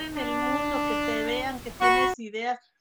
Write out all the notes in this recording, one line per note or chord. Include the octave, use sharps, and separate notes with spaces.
D4
F#4 B5 C#6